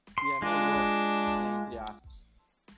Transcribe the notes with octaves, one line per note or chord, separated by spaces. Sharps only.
C6
G#3 D4 F4